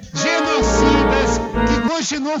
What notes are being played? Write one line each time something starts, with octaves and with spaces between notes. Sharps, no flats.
C#4 D#4 A4 D#5 G#5
A#1 G#3 A#3 C#4 G4
A1 A3 A#3 B4 A#5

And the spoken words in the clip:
genocidas, que continuam